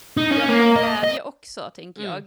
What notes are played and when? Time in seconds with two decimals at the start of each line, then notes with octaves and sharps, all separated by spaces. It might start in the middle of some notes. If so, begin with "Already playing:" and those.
0.17 D#4
0.32 C#4
0.49 A#3
0.76 D#5
1.04 D#5